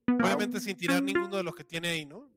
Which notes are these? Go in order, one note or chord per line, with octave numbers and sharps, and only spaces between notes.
B3
A#3
B3
C#4
F4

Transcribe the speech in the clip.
Obviamente sin tirar ninguno de los que tiene ahí, ¿no?